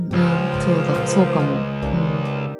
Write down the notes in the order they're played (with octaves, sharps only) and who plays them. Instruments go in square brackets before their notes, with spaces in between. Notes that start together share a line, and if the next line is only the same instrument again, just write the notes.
[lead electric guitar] C#2 [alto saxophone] F3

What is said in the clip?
うん。そうだ。そうかも。うん。